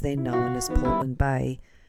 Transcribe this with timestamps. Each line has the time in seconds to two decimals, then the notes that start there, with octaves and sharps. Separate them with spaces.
0.17 E4
0.33 F#4 F5
0.68 D#3 B3
0.85 G3 E4